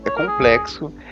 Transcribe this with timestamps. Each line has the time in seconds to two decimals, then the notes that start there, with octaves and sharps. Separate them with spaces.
0.05 C#5
0.16 A#4
0.28 G#4